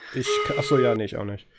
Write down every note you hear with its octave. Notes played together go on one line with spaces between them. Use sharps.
G#4